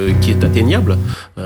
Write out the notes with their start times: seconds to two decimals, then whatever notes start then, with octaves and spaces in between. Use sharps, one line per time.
0.07 F#2 B2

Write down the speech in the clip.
qui est atteignable.